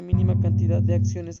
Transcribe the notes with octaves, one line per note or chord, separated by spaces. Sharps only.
G2 A#2 F#3 A#3